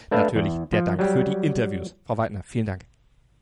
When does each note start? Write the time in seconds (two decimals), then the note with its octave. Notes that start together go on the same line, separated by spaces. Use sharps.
0.11 A3 D4 B4 E5 F5
0.35 E2
0.73 F3
0.99 F#3 G3 G4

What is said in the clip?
Natürlich der Dank für die Interviews. Frau Weidner, vielen Dank.